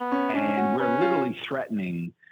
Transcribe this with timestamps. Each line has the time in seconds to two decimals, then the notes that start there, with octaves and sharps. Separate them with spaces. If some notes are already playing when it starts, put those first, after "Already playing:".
Already playing: B3
0.12 C#4
0.33 C#4 D4
0.56 F#4
0.79 C#4 B4
1.01 F4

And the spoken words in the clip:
and we're literally threatening